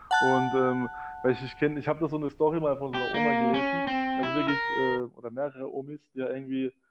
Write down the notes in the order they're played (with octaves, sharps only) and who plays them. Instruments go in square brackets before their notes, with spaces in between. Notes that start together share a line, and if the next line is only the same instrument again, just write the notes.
[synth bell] F#5 A5 F#6
[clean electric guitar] G4
A#3
C#4
C4
E4
A#4